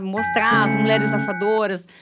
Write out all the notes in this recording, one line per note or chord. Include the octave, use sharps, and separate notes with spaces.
G#5 G6 B6
C#3 A3
C#7
F#6